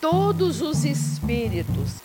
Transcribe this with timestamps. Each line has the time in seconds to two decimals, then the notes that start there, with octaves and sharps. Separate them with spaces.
0.12 G2 E3
0.74 D3 E3 G3 A#3
1.22 D2 D3 G#3 A3
1.45 E1 E2 A2
1.68 B1 G2 B2 F3